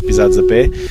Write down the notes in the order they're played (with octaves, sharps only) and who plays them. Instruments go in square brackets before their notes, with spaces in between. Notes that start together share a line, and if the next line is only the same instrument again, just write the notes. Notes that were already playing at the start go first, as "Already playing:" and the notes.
[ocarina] F#4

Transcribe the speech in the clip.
pisados a pé,